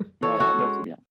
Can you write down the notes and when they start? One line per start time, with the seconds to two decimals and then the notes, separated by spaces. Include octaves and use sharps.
0.22 E3 A4 C#5
0.40 F#4 A4
0.59 G#3 C#4